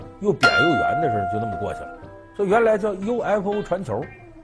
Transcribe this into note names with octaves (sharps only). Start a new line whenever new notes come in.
F5 F6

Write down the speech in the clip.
又扁又圆的似的，就那么过去了。这原来叫 UFO 传球，